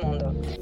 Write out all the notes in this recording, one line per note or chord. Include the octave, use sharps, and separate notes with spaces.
D2 D3 F3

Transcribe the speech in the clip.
mundo.